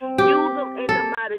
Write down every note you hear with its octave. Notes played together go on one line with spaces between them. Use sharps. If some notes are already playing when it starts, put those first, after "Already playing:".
Already playing: C4
G4
A4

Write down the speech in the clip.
Use them in the mighty